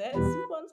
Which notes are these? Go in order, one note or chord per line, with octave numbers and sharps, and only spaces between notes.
E2 B2 G3 B4